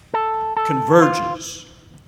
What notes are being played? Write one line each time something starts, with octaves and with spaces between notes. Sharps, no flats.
A4
A4
F4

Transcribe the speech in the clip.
converges